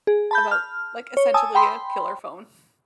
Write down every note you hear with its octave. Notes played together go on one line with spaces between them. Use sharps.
G#4
A5 B5 G6
F6
C#5
G#5 A5 D#6 E6
G5 B5 C6